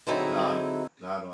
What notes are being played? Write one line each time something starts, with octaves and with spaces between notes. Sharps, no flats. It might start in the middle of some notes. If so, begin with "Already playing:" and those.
D3 F#3 C4 D#4 E4 G#4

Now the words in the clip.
Claro, claro.